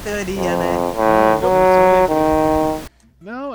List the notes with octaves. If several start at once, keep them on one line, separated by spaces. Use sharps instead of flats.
F2
A2
F#3
D#3